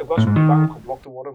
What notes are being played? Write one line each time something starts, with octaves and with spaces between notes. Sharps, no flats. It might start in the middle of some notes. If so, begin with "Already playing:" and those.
A2
G#2
D#3